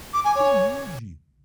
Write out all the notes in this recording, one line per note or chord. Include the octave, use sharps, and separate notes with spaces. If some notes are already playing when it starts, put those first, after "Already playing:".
D6
G#5
C#5